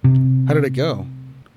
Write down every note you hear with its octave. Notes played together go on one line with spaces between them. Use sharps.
C3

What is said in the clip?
How did it go?